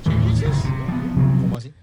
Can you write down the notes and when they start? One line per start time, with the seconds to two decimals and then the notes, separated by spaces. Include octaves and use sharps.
0.06 D#2 A2 D#3 E3
0.44 F#1 C#3
0.64 C3
0.88 F3 B3
1.16 C3 F3 F#3 C4